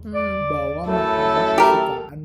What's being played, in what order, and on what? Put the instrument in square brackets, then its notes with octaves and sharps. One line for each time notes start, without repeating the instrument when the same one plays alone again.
[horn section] D5
[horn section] F#2 A3 E4 [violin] A4
[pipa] G4 A#4